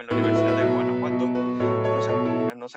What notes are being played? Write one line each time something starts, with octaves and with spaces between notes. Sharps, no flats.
A2 F#3 B3 E4
B3 E4
F#4 B4
B4 E5
B2 F#3
B2 F#3
F#4 B4
A2 F#3 A4 C#5
A4 C#5
B2 F#3 A4 C#5
E4 A4